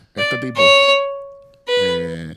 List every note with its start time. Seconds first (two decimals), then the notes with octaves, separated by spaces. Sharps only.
0.18 D5
0.56 C#5
1.68 B4